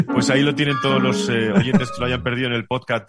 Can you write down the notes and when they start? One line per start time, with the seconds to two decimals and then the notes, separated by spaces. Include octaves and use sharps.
0.08 A3 B3 C#4 D4
0.68 D6 F6 G#6 C#7
0.89 C#3 G3 A3 G#4 A#4
1.73 C#5 D#6
1.97 E2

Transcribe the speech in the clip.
Pues ahí lo tienen todos los eh, oyentes que lo hayan perdido en el podcast